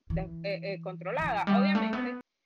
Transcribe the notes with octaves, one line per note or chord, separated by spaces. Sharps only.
E3
E3
G3
A3
B3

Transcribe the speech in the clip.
eh, eh, controlada. Obviamente,